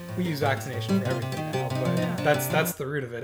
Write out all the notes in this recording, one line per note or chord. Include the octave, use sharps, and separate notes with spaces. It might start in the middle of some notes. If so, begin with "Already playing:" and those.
Already playing: F3
A2
A2 A#4
A2 A4
A2
A2
C3 G3
C3
F4
C3
G4
D#3
C3 G4
C3
D#4
F3
D#4
C3
C3 D4
C3
F3